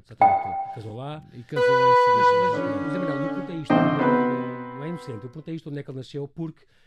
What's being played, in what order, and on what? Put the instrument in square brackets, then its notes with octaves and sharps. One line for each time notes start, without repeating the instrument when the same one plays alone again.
[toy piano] G5
[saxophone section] B4
D3 C#4
[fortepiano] A1 D3 C4 C5 D#5 G5
B3 C4 D#4 F#4 B4